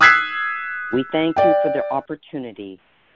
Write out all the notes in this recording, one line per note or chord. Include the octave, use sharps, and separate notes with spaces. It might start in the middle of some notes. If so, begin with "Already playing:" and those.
D#6 E6 F#6 G#6 B6 C7
D5 G5